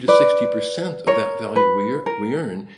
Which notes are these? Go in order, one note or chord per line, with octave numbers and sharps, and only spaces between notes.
B4 D5
A#4 C#5
B4
A#4